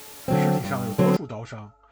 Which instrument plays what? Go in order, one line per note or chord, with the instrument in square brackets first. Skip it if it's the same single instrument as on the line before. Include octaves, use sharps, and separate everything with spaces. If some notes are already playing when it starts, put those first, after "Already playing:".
[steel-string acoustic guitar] D3 F#3 C4
G2
D3 F#3 C4